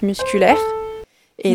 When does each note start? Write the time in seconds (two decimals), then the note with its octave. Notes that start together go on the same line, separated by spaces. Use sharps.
0.19 C5
0.50 A4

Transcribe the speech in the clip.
musculaire. Et